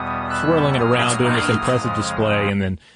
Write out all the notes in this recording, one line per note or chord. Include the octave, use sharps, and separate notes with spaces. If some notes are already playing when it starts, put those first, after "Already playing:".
Already playing: E2 B2 G3 B3 D#6
E6 F#6
A2 F#3 A#3 D#6 F6
F2 C#3 F3 G#3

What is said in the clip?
swirling it around, That's doing this impressive display, and then